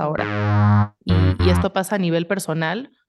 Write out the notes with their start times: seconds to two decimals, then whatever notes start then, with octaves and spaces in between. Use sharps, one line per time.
0.18 G#2
1.09 F#2
1.39 F2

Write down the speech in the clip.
ahora. Y, esto pasa a nivel personal,